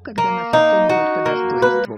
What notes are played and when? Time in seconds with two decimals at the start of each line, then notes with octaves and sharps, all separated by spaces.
0.18 A#3
0.53 D#4
0.89 F#4
1.26 A#3
1.62 B4